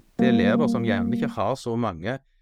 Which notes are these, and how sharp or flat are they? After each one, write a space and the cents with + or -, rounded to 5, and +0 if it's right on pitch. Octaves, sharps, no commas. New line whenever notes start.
G3 +0 A#3 +0